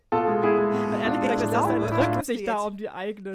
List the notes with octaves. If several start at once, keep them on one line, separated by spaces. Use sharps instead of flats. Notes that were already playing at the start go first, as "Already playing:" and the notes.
B2 F4 A4
G#3
B2 E4 G#4
G#3
B2
B2
B2 D4 F4
G#3 D4
A2
A2
A2 E4
A2
E4
A2 D4 F4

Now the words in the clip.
Weil ehrlich gesagt, Ich das glaube, ich drückt sich da jetzt- um die eigenen.